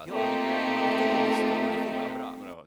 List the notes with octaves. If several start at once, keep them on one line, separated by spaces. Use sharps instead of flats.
A3 A#3 C4 D#4 F4 G4